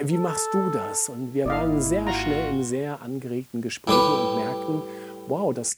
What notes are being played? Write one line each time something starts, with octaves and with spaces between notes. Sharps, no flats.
A4
G#1 A#3 E4 D5 D#5 F5
F4 F#4 A#5
A2 G3 G4 B4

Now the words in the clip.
wie machst du das? Und wir waren sehr schnell in sehr angeregten Gesprächen und merkten, wow, das,